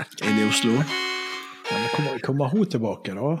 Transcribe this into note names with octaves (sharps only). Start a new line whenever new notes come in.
C#4
F#4 C6
A#4 G#5